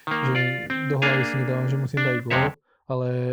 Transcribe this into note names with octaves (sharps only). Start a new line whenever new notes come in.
D#3 A#3
F4 D5
C4
A#3 D4 G#4 F5 G#5
D4
F2 C3 G#3 C4 C#5 E5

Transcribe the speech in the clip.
že do hlavy si nedávam, že musím dať gól, ale